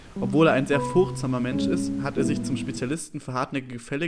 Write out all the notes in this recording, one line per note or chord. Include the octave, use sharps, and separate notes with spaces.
G3
C3 B3 B4 B5
C3
F2 A#2 G3 G#3 C#4
A2 F#3 G3 A#3 B3 E4